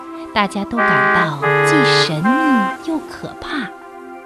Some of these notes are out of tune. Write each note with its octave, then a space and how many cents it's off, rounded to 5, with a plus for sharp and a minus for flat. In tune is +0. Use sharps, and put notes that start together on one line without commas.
G#3 +0 G4 -20
D3 +0 G#4 +0
C4 +0 C5 +0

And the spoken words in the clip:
大家都感到既神秘又可怕。